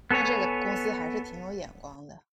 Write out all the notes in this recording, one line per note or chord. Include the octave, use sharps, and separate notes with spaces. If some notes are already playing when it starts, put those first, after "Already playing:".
B3 A4 B4 C#5 G#5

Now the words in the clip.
那这个公司还是挺有眼光的。